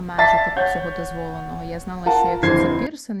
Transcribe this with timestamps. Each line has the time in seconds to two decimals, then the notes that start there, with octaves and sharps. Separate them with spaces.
0.18 D5 E5 A5 A6 B6 C7
0.56 C#5 F#5 G6
2.06 F4 A#4 F#5 A5
2.43 F1 D3 E3 C5 G#6 C7